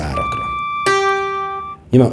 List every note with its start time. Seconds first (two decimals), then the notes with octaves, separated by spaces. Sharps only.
0.13 D6
0.86 G4